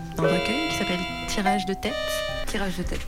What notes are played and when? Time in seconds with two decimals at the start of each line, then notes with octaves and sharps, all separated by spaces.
0.22 E4 G#4 A#4 C#5 F5
1.46 F#5
1.87 D5 D#5